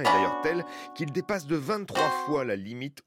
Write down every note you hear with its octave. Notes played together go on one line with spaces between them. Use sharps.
B3 C#4 D4 F#4
C4 F#4 C5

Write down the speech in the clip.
est d'ailleurs tel qu'il dépasse de 23 fois la limite